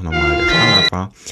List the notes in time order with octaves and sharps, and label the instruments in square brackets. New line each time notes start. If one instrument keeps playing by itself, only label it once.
[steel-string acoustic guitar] E3 G4 [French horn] F4 [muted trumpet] F5
[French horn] D#2 [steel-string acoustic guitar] D3 E3 [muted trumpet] F4 [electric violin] B6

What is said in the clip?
normal der Standard war